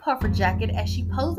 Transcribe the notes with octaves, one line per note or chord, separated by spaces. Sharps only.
G#1 F2